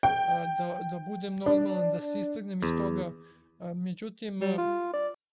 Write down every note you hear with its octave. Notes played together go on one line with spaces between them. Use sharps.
G5
D4
E2
G3
F4
D5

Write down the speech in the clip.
da, da budem normalan, da se istrgnem iz toga, međutim,